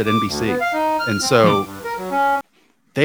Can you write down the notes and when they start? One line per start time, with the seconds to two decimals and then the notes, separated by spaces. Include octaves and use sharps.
0.06 D6
0.27 D2
0.46 B3
0.61 F5
0.73 D#4
1.00 F6
1.22 C4
1.46 D6
1.63 G2
1.84 A#4
1.98 F#3
2.11 C#4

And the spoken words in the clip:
at NBC, and so. They